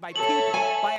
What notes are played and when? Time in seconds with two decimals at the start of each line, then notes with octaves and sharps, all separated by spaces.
0.16 A4 C#5 E5 A5 F#7
0.54 G#5